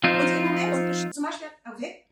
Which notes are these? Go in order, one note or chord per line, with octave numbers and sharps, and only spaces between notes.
F3 C4 D#4 F4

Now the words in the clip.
Und im Moment, Und zum Beispiel, okay,